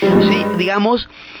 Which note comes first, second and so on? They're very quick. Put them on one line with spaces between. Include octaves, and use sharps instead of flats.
G3 F3 G2 G#3